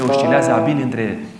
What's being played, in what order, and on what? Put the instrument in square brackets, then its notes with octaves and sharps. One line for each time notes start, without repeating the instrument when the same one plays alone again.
[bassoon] C#3
E3